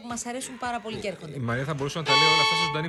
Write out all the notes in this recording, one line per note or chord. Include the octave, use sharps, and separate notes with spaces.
A4 C#6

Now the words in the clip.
που μας αρέσουν πάρα πολύ και έρχονται. Η Μαρία θα μπορούσε να τα λέει όλα αυτά σε ζωντανή